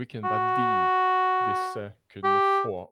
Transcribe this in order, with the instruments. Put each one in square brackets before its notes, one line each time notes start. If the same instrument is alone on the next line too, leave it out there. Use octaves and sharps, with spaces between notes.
[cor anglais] F#4
G4